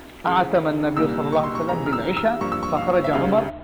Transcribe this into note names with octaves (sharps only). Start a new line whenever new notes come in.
C#2 C#3 E3
C2 A#2 G3 A#3 E6
C#6
C6
C#6
E2 C3 E3 G#3 A#5
F6
E6
E6
G2 F3 A#3 C#6
E6
C#6
F5
E5
C#2 C#3 G3 F5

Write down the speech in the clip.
أعتم النبي صلى الله عليه وسلم بالعشاء فخرج عمر